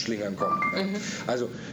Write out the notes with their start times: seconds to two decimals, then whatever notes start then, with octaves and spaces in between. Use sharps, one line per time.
0.41 D6
0.51 D6
0.62 C7